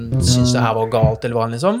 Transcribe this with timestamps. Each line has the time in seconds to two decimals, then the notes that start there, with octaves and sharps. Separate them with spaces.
0.12 C3
0.20 F2
0.27 B2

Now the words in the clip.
syntes det her var galt, eller hva han liksom.